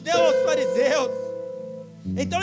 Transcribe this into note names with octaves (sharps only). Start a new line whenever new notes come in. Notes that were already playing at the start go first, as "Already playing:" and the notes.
B4 C5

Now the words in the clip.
deu aos fariseus. Então